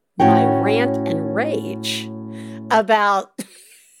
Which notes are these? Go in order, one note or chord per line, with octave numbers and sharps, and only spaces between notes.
A2 C#4 F#4 G5